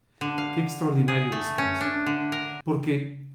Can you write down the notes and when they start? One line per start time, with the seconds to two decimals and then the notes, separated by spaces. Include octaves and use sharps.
0.21 D3
0.38 F5
1.08 G#4
1.32 A3
1.58 C#4
1.81 D4
2.06 D3
2.32 A#4